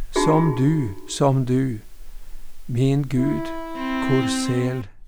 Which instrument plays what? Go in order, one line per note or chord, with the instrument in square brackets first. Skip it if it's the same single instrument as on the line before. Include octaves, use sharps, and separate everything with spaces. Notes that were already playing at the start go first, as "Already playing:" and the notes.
[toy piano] D4 D#4 F4 F#4 G#4
[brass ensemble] E4
[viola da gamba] C4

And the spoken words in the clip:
som du, som du, Min Gud, hvor sel